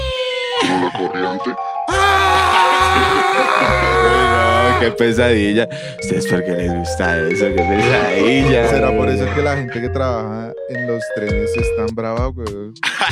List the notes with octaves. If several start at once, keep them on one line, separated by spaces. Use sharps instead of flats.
C5 C#7
C5 C7
A#6
G5 C6
F5 G#5
F5
G5
A#4
C#5 G#5
F5 C#6
F5 G5
F5 G#5
C5
G5
F5
C5 G#5
G5
A#5
C5
G5 C#6
G4
G5
C5 D#7
D#5 D#7
C#7
C5 C7
A#4
F5
F5
D#5 C#7
D#5
G#4
A#4
A#4
A#4
D#5
D#5
C5
A#4 C#7
A#4
A#6
D#5
C5
G5
C5
G4 G6
G4
C#7
C5
G5 C#7
G#4 C#7
D#7
D#5
A#4 C#7
F5 C#7
A#4 D#7
F5 C#7
F5 D#7
C#7
C5
D#7
F5
C5 C7
G4 A#6
F5 G#6
G4
G4
C#5
A#4
C#5
D#5 A#6
D#5
G#6
C5
A#4 C#7
A#4
D#7
A#4